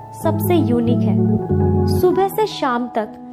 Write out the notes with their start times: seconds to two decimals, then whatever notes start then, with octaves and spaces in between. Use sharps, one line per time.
0.24 G#2 G#3 G#4
0.34 E4
0.45 F#4
0.55 E4
0.87 A2 F#3 A3
1.18 F#4
1.28 G#4
1.39 F#4
1.49 F#2 D3 G#3 F#4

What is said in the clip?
सबसे यूनिक है। सुबह से शाम तक